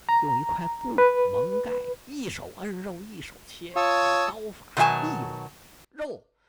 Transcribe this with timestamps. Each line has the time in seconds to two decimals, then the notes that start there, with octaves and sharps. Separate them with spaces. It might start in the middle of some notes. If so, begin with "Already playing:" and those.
0.09 A#5
0.98 B4
3.76 F4 C#5 A5 D#6 E6
4.77 B2 D#3 F#3 E5 G#5 A5